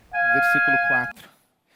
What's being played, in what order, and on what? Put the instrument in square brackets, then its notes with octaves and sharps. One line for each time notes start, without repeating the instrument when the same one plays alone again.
[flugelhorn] F5 [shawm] G#5